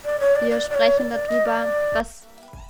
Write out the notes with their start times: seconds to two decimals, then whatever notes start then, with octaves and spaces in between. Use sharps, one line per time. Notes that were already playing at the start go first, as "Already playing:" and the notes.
0.05 D5
0.20 C#5
0.36 D5
0.51 D5
0.70 D5
0.75 C#5
0.98 D5
1.13 D5
1.29 D#5
1.45 D5